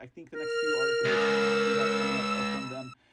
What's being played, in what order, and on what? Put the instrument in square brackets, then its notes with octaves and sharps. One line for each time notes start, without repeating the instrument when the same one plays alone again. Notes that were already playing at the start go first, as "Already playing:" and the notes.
[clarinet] A#4 [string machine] F6
[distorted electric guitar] C#2 [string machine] E6